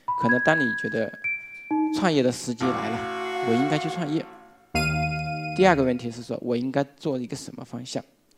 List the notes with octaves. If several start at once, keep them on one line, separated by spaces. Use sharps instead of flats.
B5
G#6
D7
D#4
A1 F#4 F5 D6
D#2 F5 D#7